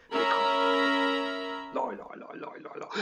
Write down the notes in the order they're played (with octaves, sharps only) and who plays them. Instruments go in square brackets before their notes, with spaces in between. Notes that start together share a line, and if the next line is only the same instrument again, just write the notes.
[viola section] C#4 A#4 E5 A#5 B5